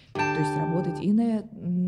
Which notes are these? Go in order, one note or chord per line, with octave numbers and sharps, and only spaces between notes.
D2 G4 G5 A5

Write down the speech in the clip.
То есть работать и на